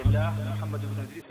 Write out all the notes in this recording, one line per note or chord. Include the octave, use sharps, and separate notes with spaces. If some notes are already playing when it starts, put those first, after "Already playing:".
G#2